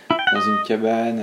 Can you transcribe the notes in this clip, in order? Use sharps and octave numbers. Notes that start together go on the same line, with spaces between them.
E4
G5
F#5
D#5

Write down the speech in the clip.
dans une cabane,